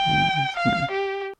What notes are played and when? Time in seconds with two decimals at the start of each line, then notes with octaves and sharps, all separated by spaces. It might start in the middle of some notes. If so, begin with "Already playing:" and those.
Already playing: G5
0.56 F5
0.91 G4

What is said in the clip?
Men eh, ska man ju...